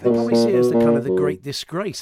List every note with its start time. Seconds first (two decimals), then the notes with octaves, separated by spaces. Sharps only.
0.05 B2
0.09 A#2
0.31 A#2
0.53 B2
0.73 A#2
1.07 F#2